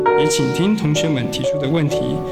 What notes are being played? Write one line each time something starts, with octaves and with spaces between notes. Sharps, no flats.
A#4